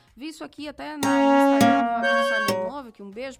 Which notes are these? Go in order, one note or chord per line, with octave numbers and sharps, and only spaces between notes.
C#4 A#5
A#3
C#5 G6
F#3